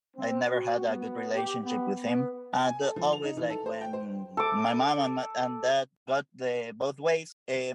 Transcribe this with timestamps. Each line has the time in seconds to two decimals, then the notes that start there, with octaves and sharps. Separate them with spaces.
0.16 C4
0.49 F#4
0.88 B3
1.34 G4
1.63 B3
2.03 B3
2.66 G#5
2.82 A4
2.96 F3
3.13 F7
3.24 D#4
3.37 E3
3.50 A4
3.66 C5
3.81 G5
3.93 C5
4.37 A4 D6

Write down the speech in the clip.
I never had a good relationship with him. And always like when my mom and, my, and dad got the both ways, uh,